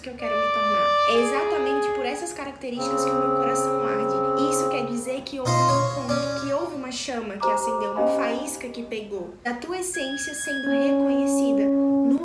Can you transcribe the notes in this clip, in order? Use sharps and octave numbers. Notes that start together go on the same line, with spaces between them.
D5
G#4
C#3 C4
D#4 F4 C5 D#5
C#5
C#4 D5
G4 C5 A#5 D6
C#4 G4 D#5 F5 G#5 B5
G#6
C#4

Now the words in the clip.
que eu quero me tornar. É exatamente por essas características que o meu coração arde. Isso quer dizer que houve um encontro, que houve uma chama que acendeu, uma faísca que pegou, da tua essência sendo reconhecida no